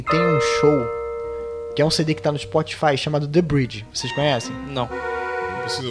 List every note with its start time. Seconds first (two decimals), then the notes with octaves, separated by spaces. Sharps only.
0.07 A#4 D5 C6 D#6 E6 C7
4.02 A#5
4.41 C4
4.90 F#4 A#4 B4